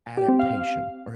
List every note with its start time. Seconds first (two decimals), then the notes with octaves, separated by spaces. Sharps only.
0.17 G4
0.28 C4
0.39 F5